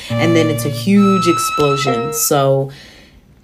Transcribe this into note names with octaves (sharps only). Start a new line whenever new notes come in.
A#2 D5
E6
A#4 F5